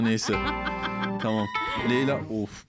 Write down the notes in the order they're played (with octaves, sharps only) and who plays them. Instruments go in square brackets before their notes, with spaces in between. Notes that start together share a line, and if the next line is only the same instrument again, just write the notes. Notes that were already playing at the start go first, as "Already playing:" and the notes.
[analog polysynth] A#1 G3 A5 [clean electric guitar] C4
[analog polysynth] B5 A#6
[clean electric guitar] A4
A2 C3 G#3
[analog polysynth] G2 D#3